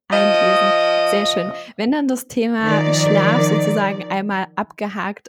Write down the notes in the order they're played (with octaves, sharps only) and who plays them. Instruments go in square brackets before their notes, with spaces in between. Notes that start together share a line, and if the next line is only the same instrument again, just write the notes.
[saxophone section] F3 D#5
[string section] D#3 F3 D5